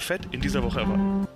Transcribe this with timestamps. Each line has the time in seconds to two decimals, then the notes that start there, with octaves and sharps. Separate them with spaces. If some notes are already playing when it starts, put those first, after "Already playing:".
0.20 F#3
0.41 G3
0.62 F#3
0.74 F#3
0.83 G3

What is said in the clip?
FED in dieser Woche erwarten?